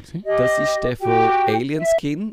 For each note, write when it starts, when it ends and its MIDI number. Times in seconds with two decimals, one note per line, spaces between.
0.24 0.86 67
0.24 0.86 75
1.00 1.54 66
1.00 1.54 67
1.00 1.54 79
1.76 1.94 76